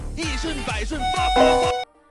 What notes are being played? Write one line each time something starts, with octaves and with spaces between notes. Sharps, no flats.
F#5
C4 B4 D#5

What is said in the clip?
一顺百顺发发发。